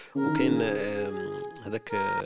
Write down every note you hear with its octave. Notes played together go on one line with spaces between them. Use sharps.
C#3 A#4
D#3
C#3
G#4
A#4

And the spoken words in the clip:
وكاين هذاك